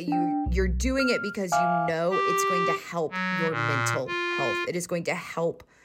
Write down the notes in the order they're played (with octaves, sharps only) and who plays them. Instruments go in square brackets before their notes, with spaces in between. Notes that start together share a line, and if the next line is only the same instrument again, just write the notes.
[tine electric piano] D4 G5
B1
F6
E5 F5 G#5 D6 F6
[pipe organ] G4
F#3
A#2
F4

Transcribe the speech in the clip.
You you're doing it because you know it's going to help your mental health. It is going to help